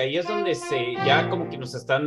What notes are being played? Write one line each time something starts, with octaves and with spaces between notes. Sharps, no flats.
F4
F4
A#2 F3 G4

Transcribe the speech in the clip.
ahí es donde se ya como que nos están